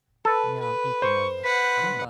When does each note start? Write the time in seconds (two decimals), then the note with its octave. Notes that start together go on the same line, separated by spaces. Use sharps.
0.25 A4 B4
0.60 B4
1.02 C5 C#6
1.44 B4 F#5 B6